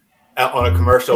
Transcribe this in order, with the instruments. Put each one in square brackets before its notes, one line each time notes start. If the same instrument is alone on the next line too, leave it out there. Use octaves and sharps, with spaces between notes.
[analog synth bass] F2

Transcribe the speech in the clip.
uh, on a commercial.